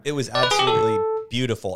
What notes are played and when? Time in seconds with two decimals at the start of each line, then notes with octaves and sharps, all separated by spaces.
0.35 D5
0.43 B4
0.51 G#4
0.59 G4
0.67 A4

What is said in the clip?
It was absolutely beautiful.